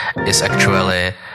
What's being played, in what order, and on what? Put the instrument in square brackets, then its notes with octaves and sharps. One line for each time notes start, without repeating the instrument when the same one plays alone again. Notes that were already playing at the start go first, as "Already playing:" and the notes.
[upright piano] D#1 D2 A6 [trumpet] A#4
[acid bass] C3 [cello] G3 [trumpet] F4 [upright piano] F6 A#6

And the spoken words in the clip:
is actually